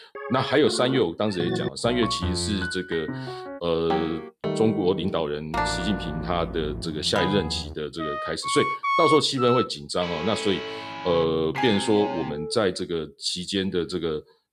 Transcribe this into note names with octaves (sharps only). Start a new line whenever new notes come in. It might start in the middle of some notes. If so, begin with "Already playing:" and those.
G#4 C#5
A3 F4 F#4
A5
A#2 E3 F#3 F#4 A6
B1
C#6
F2
F#6
A#6
C3
F#4
C#4
F#3 A#3 G4
D#3 G3 A3
A1 F2 E3 A#3 D4 F#4
D3 B3 G#4
D#2
D#5
C#6
C#6
E6
C#4 E4 A4
C#3
C3 G#5 C7
C#5
A4